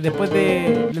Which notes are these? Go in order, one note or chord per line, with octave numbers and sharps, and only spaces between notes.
D#3
D3
D#3
C4
A#3
D3